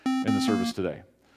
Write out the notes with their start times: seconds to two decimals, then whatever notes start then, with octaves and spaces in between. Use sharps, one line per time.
0.06 C4
0.27 C4
0.48 A#3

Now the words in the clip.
in the service today.